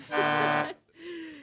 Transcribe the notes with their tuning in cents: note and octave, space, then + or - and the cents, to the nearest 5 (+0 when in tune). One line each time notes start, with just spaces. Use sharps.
D3 +30 B3 -25 G5 -5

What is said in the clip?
Aber